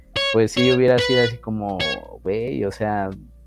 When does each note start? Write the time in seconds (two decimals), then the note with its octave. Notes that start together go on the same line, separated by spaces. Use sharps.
0.17 C#5
0.57 C#5
0.99 B4
1.81 C#5